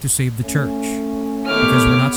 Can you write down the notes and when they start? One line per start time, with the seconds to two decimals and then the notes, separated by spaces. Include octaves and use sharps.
0.43 A3 C#4
1.46 D#3 A3 B3 G4 C#5 D6 F6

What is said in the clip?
to save the church because we're not